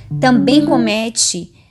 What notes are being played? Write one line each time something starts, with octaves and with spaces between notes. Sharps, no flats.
D3
G#3 C#4
D4
G#3
E4